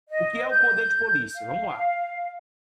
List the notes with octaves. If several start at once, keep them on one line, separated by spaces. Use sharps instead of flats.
D#5
G6
F5